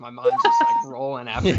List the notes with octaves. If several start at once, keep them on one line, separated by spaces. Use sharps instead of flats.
B4
G5
C#6
A#5